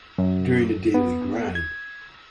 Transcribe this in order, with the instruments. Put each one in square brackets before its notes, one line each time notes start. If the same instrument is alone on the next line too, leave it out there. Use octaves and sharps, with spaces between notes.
[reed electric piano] F#2
B3
G#6